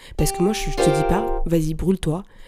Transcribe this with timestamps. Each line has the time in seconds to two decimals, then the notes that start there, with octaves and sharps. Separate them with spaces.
0.19 G4
0.77 F4 G4 A#4 C5 F5 G5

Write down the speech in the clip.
Parce que moi, je te dis pas, vas-y, brûle-toi,